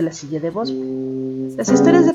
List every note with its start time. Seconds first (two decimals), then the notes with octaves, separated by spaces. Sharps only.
0.63 C3
1.68 C#3 G3 B3 C4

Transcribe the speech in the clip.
la silla de Bosby. Las historias de